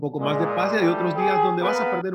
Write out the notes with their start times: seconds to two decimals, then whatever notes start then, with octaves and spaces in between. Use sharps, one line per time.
0.19 A#2 G#3
0.78 G2 G3 A3
1.16 C4 G4 G#4
1.62 A#3 B3 A#4 B4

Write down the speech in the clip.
poco más de paz y hay otros días donde vas a perder